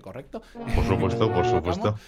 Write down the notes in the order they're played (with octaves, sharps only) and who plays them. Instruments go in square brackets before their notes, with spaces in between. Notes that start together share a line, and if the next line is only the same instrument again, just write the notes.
[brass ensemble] C#2 F#2 A#3
[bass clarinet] A#2
[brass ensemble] D4 F#4